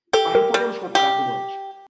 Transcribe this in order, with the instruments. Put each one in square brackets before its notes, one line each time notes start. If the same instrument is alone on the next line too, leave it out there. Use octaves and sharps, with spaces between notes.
[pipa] G4 [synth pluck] A4
[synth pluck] A#4
[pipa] G3
G4